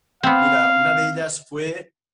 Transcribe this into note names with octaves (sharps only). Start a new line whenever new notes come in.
B3 C4 F5